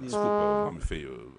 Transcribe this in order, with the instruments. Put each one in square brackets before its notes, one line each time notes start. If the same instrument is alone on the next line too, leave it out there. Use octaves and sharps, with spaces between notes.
[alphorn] G#3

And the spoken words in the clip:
nisso. Desculpa, o nome feio.